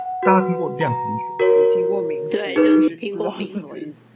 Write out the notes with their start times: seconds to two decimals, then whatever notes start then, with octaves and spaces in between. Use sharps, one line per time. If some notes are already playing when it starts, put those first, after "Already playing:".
Already playing: F#5
0.23 F#4 B4
0.81 A#5
1.39 F#4 A#4 C#5
2.56 D#4 G#4 B4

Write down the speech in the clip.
大家听过量子力学？只听过名字，对就只听过名字